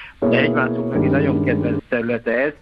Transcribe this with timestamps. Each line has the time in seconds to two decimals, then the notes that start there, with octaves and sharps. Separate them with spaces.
0.22 B2 A#3 E4 G#4 C#5
0.95 G2 D#3 G#3 C#4 G4